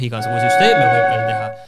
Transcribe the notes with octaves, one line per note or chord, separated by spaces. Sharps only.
C#5 F#5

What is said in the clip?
igasugu süsteeme võib veel teha,